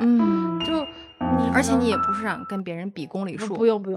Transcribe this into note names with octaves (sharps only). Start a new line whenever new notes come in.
E4
F7
F2
E6